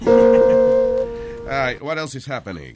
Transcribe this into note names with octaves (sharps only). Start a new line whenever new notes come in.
A#3 C5
A#3